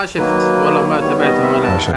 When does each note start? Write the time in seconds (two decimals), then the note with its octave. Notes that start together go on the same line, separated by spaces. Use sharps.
0.17 D#3 F#3 A#3 B4
1.01 D#3 G3 B3 C#5
1.21 D#5
1.42 E5
1.63 A5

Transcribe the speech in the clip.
ما شفت. والله ما تابعته ولا ما شفته.